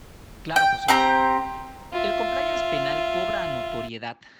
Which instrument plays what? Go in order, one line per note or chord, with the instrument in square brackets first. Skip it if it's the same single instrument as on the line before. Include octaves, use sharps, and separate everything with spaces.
[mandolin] G5
C4 G4 A#5
[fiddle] F4 E5